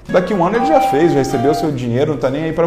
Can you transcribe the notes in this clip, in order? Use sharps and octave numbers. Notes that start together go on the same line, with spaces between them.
C#5
G5 B5 D6 D#6
F6
F4 G4 D#5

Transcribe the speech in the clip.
Daqui um ano ele já fez, já recebeu seu dinheiro, não está nem aí para